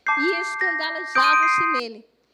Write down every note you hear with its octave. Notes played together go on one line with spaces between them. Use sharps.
A5 D6 G6 C7
A#6
C6 D#6 G6 D7
D#7
D7
C7